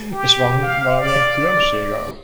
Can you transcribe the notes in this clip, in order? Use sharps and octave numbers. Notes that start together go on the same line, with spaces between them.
G4
F5
D5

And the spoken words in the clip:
És van valamilyen különbség a